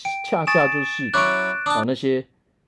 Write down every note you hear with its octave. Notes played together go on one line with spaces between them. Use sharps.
G5 D7
G#5 C#6 D#6 A6 D7 E7
F#3 C#4 E4 C#6 D6 F#6 D7
D4 A5 D6 D#6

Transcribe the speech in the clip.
恰恰就是啊那些